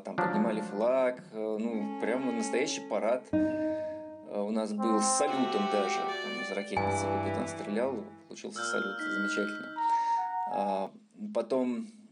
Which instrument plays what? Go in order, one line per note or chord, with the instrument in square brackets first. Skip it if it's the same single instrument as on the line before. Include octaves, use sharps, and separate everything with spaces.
[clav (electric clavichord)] F3 F#3 D4
[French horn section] C#4 A4
[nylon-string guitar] D#4
[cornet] C4
[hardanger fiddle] A3 F#4 [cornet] G4
[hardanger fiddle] D5
[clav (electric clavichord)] G2 [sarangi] E3 [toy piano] G#5
[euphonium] A#2 [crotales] E6 F6 G6
[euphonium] D#4 [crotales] B6
[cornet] A#5
F#5
G#5